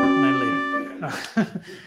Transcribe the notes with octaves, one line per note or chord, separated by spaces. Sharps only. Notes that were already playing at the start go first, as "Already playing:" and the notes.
Already playing: C#4 F#4 B4 D5 G5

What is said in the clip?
and I leave. and